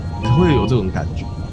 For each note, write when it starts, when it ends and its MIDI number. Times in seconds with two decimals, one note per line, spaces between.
0.23 0.64 38
0.23 0.64 45
0.23 0.64 53
0.23 0.64 80
0.23 0.64 83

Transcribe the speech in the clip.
会有这种感觉。